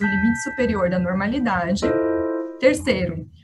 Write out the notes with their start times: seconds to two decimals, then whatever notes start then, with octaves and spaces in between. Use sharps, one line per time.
0.01 A5 G6 B6
1.82 E4 F4 A4 C5 D#5